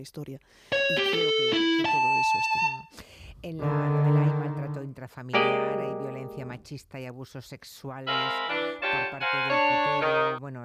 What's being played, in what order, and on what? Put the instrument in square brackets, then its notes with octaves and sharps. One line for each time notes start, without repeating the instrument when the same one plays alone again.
[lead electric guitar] C#5
G4
A4
E4
A5
[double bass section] D3 D#3
[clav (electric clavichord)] G#3 A#3 G4 D5 D#5
[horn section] G#3 C4 A#4 E5 F5 B5
E3 D4
D3 D4 F4 G4 C#5 A5
A#4 C5 F5 F#5 G#5
D4 C#5
D#3